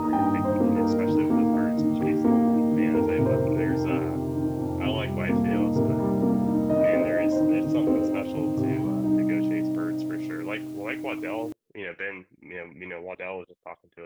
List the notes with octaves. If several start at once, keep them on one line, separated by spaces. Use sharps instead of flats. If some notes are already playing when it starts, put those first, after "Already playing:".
Already playing: G2 D#3 A#3 D#4 A#5 D#6
G2 G5
D#3
C5
A#3
A#4
D#4
D#3
A#3
D#4
D#3
D#3 G4
A#3
D#4
D#3
F2 A#4
C3 A#4
C5
D#3
A#4
F2
F2 G4
C3
D#3
F2
C3
G3
A#3
D#4
C3 A#4
G3
A#3
D#4
D#3 D#5
C4
D#5
D#4
C5
D#3
D#3
C4
D#4
D#3
C3 G4
G3
D#4